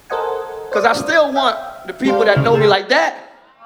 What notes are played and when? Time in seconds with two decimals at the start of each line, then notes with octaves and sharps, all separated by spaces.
0.10 A4 A#4 C5 D#5 F#5 G#5
0.72 C5 D5 D#6
1.36 E5 F5 G5
2.05 G#3 G4 A4 C5 D5 F5
2.33 C#3 E4 F6
2.54 G#4 G5 A5 C6 E6